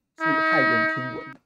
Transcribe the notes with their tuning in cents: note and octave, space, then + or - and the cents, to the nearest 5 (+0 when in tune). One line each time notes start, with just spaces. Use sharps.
D#4 +40